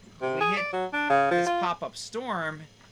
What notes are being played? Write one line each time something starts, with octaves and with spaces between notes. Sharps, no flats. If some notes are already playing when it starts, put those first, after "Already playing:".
C3
G#4
D5
F#3
D4
C#3
F3
F4